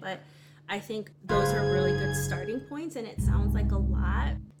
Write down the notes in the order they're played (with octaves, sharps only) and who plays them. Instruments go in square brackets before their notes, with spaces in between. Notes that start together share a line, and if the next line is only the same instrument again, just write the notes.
[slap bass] F#1 [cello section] G#2 G#4 [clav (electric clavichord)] F4 B4 C5 [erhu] G#6
[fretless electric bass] C2 G#2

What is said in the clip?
But I think those are really good starting points, and it sounds like a lot.